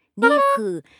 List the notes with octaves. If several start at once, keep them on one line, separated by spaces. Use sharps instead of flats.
A#4
D5
C#5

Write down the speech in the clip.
นี่คือ